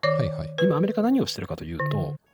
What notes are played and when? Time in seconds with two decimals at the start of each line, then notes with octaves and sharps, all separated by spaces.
0.03 D#3 C#5 D5 D6
0.58 B4
1.80 D3